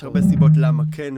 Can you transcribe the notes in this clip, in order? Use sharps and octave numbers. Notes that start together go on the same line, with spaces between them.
F#3
G3
E3
D#3